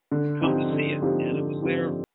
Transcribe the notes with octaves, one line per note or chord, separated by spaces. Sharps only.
D3
F3 C4 D#4 G4
D3
F3 C4 D#4 G4
D3
F3 C4 D#4 G4